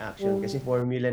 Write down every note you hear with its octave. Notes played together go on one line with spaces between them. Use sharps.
G3